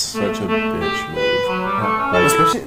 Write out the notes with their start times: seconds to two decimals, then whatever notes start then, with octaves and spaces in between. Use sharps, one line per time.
0.14 A3
0.49 A3
0.81 G4
1.15 B4
1.47 F#3
1.64 G3
1.81 A3
1.97 C#4
2.13 E4 A4
2.30 E4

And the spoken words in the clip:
such a bitch move. yeah, like- especially